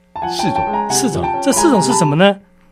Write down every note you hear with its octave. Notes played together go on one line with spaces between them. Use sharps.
A5
F3 F#5 G#5
G5 A5
C#4
G5 A5
G#3
G#5 A#5
C3 F#5 G#5
F3
G5 A5
C#4
B5
G#3 G#5 A#5
G#5 A#5
C3
A5 B5